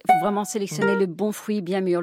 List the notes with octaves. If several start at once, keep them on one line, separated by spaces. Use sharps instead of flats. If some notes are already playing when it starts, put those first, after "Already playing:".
F#5
A#4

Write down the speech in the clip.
Il faut vraiment sélectionner mm. le bon fruit bien mûr.